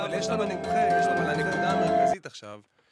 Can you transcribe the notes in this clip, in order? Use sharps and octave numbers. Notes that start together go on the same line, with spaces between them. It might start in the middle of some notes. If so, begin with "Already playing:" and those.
Already playing: G3 E4 C#5
F2
F2
G3
F2 F4
F2
G4
G3
E2 A4
E2 G4
G3 F4
F2 E4
F2 F4